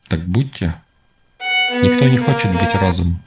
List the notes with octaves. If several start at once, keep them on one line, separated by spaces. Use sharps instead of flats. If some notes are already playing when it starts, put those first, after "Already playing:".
F#5
B3
A#3
A#3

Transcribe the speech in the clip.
так будьте. Никто не хочет быть разом.